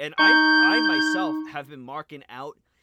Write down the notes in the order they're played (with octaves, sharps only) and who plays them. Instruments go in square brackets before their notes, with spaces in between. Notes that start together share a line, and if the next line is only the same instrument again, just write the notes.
[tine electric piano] D#4 C#6 [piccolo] G6